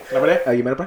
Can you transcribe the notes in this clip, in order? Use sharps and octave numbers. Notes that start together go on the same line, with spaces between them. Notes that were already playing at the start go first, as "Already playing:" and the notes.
C5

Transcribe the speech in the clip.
Kenapa deh? Ah, gimana, Pak?